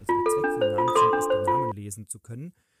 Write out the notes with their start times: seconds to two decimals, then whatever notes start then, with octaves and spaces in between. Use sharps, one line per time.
0.09 F4
0.26 A4
0.44 D4
0.61 C5
0.78 F4
0.88 D#6
0.95 A4 C6 D6
1.13 D4
1.30 C5
1.48 F4